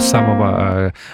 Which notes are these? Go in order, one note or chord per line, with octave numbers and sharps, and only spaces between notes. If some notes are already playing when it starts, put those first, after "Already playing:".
Already playing: A#3 C4
A#3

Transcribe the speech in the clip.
самого